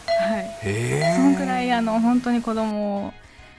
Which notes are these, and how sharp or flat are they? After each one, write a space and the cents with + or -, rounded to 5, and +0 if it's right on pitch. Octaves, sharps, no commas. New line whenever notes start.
E5 +30
E5 +35